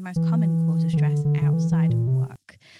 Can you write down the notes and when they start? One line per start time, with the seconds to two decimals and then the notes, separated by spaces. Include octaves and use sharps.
0.16 E3
0.93 E3
0.97 D3
1.25 D3
1.42 D3
1.53 E3
1.71 E3
1.90 A#2
2.07 C3